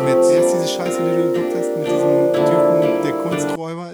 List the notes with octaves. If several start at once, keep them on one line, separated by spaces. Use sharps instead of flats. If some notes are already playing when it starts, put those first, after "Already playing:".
Already playing: F3 A3 C4 G4
G3 A#3 D4
C4 F4 A#4
A#3 D4 G4 A#4
F3 A#3 D4 G4
D3 F3 A#3 E4
G3 A#3 E4
D3 G3 D4